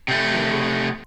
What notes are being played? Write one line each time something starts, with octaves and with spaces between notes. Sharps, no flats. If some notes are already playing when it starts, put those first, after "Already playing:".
C3 A3